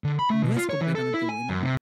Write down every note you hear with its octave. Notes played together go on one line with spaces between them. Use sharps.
D3
B5
A3
B2
F4
C#5
E3
A4
E4
G#5
F#2
C3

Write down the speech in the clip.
no es completamente bueno,